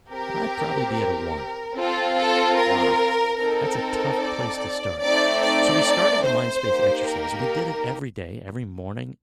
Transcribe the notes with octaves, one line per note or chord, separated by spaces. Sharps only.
C4 G4 A#4
A#4
C4 F4 A4
A4
A#4
C4 D#4 A4 A#4
D5
A3 C4 D#4 D5
D5
C5
A#3 D#4 G4
A#4